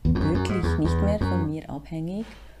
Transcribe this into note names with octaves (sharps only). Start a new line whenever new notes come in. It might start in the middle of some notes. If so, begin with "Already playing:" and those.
E2
E2
F#2
F#2
G#2
E2
E2
F#2